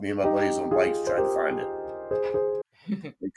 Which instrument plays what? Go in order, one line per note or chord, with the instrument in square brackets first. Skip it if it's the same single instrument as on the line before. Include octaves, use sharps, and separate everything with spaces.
[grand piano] D#4 G4
F4 G#4
C5
G4 A#4
G#4 C5
G#4 C5